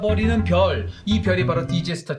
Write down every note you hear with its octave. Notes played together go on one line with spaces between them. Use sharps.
F2
E2
F2
F2
G2
B2
C3
C3